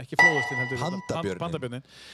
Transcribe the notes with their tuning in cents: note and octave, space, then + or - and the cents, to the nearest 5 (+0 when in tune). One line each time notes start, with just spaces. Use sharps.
B5 -10